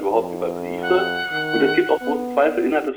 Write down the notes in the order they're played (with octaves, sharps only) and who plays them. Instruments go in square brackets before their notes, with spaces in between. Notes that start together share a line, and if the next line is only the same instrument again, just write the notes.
[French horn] F2
[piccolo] F#5
[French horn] D#3
B3
B3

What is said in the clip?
überhaupt, über Briefe. Und es gibt auch großen Zweifel innerhalb des